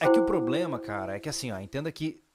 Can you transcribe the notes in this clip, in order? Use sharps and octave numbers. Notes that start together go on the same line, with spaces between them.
E4 F#4 C5 F#5 G5 D6